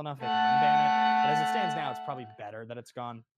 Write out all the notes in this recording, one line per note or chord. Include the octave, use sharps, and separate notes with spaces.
A3 F#5